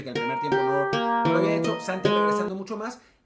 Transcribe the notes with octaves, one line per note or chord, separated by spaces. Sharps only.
A#4
G4
A#3
E3
D#5
G#3